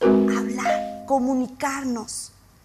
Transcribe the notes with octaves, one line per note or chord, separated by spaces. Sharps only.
G#3 C4 F#4 A#4 B4
D#5 F5